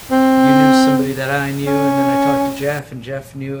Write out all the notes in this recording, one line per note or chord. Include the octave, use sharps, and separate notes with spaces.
C4
C#4